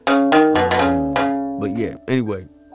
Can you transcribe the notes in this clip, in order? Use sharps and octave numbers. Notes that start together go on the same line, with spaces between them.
C#3
D#3
B2
B2
C#3
C#3